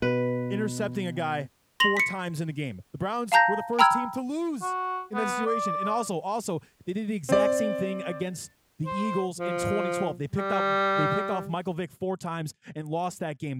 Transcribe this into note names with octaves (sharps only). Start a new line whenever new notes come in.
B2 B4
C6 A#6 F7 F#7
B6 C#7
F5 A5 A#5 G6 A#6
G5 A#5 B5 E6 F6 G#6
F#4
B3
D5
C4 D5
C5
F3
G3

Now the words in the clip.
intercepting a guy four times in a game. The Browns were the first team to lose in that situation, and also, also, they did the exact same thing against the Eagles in 2012. They picked up, they picked off Michael Vick four times and lost that game.